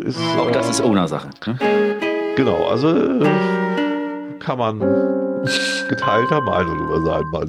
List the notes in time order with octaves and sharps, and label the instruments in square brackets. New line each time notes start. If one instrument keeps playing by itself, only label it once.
[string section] A#2 E3 E4 C6
C#4 E4 F4
[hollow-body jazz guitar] G#3 A#3 C#4 [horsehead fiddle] G#4
[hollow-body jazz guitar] E4 D#5 [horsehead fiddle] G#4
[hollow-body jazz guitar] F#3 G3 G4 [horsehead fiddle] A#4
[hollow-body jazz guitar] D4
[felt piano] G3 C4 C#4
[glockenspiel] G6
C6